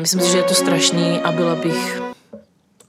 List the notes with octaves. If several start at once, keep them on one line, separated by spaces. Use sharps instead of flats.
F3 B3 C#5
F#3 C#4
F3 A#3 C#4 D#5
F#3 B3
F#3 B3 B4